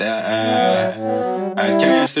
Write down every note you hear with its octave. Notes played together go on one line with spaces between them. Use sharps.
A2
A2
B3
F#3
A2
A2
B3
F#3
G3
G3
E4
C4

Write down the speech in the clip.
E, e, erken yaşta